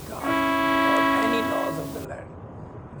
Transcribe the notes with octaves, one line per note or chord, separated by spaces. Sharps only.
C#4 E4